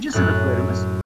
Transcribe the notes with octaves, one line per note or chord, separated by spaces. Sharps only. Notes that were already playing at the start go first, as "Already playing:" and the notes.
F#2 A2 F#6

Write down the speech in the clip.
sınıflarımız